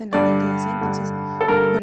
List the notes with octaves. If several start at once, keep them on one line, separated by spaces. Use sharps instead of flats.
G2 D3 D5
G2 D3
A4
G2 D3 A#4